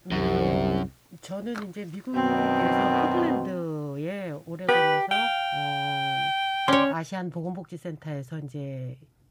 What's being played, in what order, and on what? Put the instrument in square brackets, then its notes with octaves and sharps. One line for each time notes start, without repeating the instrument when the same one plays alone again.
[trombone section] C2 [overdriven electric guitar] F#2
[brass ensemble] F#2 B2 D#3 [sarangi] C4
[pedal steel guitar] G4 [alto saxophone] B4
[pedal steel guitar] F5 [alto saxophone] G5
[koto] C#4 C#5 [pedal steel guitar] D5 C6